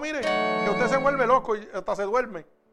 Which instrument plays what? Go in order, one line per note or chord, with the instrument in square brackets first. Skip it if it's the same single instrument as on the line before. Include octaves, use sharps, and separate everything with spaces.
[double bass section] E3 F#3 A3 [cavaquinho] D#4 F#5 [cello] C#5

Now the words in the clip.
Mire, que usted se vuelve loco y hasta se duerme.